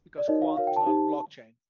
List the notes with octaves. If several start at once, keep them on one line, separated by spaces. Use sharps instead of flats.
D5
D#4 F#4 A#4 C#5 D#5
F5
D#4 F#4 A#4 C#5 F5
G5
A5
D#4 G4 C5